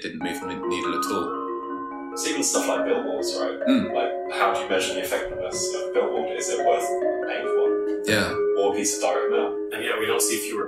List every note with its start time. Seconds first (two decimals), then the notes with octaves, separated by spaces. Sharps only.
0.21 C#4 G#5
0.42 A#4 A#5
0.63 F4 C6
0.84 C#4 D#6
1.06 C#4 C#6
1.28 A#4
1.34 C6
1.48 F4
1.63 C6
1.70 C#4
1.91 C#4 G#5
2.12 A#4 G#5
2.33 F4 G#5
2.55 C#4 G#5
2.75 C#4 D#5
2.98 A#4
3.04 C#5
3.19 F4
3.33 C#5
3.40 C#4
3.61 C#5 D#5
3.83 F#4
3.90 F5
4.04 C#5
4.26 F#4
4.46 C#5 G#5
4.68 F#4
4.89 C#5
5.11 F#4
5.32 C#5
5.52 F#4
5.74 C#5
5.95 F#4
6.16 C#5 F#5
6.38 F#4
6.59 C#5 F5
6.81 F#4
7.02 D#4 D#5
7.23 C5
7.44 G#4
7.66 D#4
7.87 D#4
8.08 C5
8.29 G#4
8.51 D#4
8.72 D#4
8.93 C5
9.14 G#4
9.36 D#4
9.57 D#4
9.79 C5
10.00 G#4
10.21 D#4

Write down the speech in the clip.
didn't move the needle at all. It's even stuff like billboards, right? Mm. Like, how do you measure the effectiveness of a billboard? Is it worth paying for one? Yeah. Or a piece of direct mail? And yeah, we don't see fewer